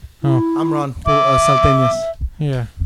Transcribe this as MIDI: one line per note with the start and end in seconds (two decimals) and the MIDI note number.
0.23 0.80 64
1.06 2.11 76
1.06 1.89 86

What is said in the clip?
Oh. I'm Ron. Bu- Uh, Salteñas. Yeah,